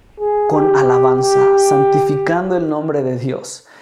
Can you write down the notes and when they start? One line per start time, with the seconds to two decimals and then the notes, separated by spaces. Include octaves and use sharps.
0.20 G#4
0.52 G4
1.17 G4